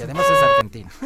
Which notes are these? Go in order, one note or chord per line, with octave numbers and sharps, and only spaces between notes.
C#5